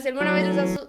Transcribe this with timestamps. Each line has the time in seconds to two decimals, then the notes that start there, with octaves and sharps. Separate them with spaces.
0.20 F#3 E4
0.36 A3
0.52 E3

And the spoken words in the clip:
Si alguna vez les ha